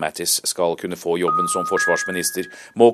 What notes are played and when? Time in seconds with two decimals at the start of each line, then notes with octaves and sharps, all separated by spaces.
1.28 D#6
1.77 G#6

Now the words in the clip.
Mattis skal kunne få jobben som forsvarsminister, må